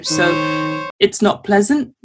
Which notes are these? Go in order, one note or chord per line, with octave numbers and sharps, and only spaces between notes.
D#3 C5 C#5